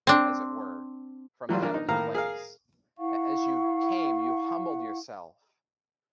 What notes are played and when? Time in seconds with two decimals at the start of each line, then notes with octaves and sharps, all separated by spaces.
0.07 C4 D4
1.49 E3 F#3 G3 F4
1.61 A#3 D4 A#4
1.74 D#4
1.88 A2 D#3 A#3 A#4 F5 A#5
2.15 G#4 A#4 F5
2.98 E4 F5 F#5 C#6